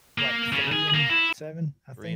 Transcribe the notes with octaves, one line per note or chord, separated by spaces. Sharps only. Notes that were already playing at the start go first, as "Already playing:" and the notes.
A#3
C#3
G#4
A#3
E4